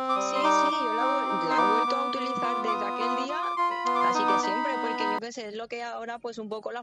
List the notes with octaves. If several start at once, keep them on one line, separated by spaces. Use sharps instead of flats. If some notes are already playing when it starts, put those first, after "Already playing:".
Already playing: C4
D6
G3 D#6
C6
D#4 D6
D#4
C4
D#4
C6
B3 D6
B3
B3
F4
D6
B3 D#6
F4
F4 D#6
D6
F4 C6
B5
B3 C6
D6
C6
D#4 D#6
D6
D#4 B5
B3
D#4